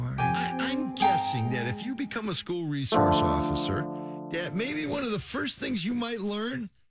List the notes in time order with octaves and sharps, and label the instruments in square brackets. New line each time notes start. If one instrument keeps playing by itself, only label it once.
[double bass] F2 [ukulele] G4 G#5
[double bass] C4
[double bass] G#2 [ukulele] G#4 G5 A#5
[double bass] G#3
[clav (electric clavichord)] D3 F3 A3